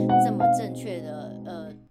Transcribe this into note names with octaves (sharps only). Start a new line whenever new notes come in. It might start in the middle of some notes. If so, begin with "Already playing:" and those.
Already playing: B2 G#3 C4 D#4
F#5
F5